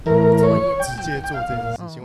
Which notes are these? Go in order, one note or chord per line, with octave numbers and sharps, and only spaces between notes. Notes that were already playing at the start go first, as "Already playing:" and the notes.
A2 E3 A#4
C#5
G5
G5
G5
F5
A#2